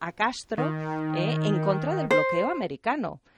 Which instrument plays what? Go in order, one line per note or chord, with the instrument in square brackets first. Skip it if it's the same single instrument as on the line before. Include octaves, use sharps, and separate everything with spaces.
[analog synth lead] D#3
[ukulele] C5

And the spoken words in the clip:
Castro eh, en contra del bloqueo americano.